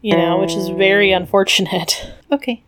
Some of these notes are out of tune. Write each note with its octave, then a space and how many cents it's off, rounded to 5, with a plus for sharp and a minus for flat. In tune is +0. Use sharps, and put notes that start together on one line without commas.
E3 +15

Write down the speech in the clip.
you know which is very unfortunate Okay.